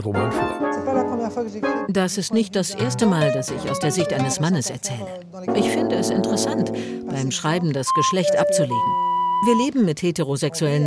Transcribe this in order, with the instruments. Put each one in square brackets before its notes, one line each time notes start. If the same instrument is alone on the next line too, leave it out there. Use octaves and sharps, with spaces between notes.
[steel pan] A3 C4 F#4 G#4 A#4 F5
D#4 F4 A5
D4 G#4 C#5
G#3 B3 D4 G#4
C#4 D4 G#4 C5 C#5 G#5
[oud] B2
A#4
D#5
D#2
C#5
F#4
D5
C4
[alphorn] A2 [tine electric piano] A#3 C#4 F#4
[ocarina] C6
D5
B5